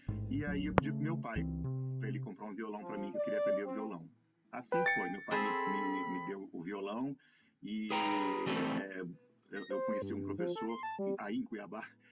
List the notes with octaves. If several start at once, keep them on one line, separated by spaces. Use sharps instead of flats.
A1 G#2
D#1 A1 F#3
C#3 A3
C#2 E3 C4
C3
F3
D5
C4
B4 G5
A6 C#7
C4 G#4 A4 B5
G#4 B4 G5 A5 A#5
E3 G3 A3 A#3 C4
A#6
C5
G2
F3
A4
C6
A5
G3